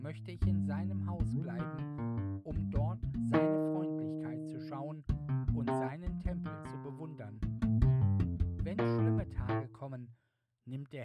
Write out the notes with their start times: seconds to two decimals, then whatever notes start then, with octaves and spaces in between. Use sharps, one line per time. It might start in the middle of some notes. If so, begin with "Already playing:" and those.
Already playing: A2
0.42 G2
1.20 A2
1.39 F3
1.59 D#3
1.78 D3
1.98 A#2
2.17 G2
2.51 A2
2.55 G2
2.75 A2
3.03 C3
3.14 A#2
3.34 D#3
5.09 D3
5.29 C3
5.48 A#2
5.67 C3
6.06 F3
6.25 F3
6.45 D#3
6.65 C3
7.42 A2
7.62 A2
7.82 C3
8.01 G2
8.20 F2
8.40 F2
8.59 G2
8.78 A#2
8.98 A2
9.18 F2
9.38 G2
9.49 A2